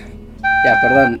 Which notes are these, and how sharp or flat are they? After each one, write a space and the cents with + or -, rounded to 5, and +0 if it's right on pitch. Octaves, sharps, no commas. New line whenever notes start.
G5 +0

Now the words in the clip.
ya, perdón.